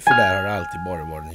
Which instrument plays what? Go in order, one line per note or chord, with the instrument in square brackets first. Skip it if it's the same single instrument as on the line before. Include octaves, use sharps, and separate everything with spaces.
[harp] G#5 F6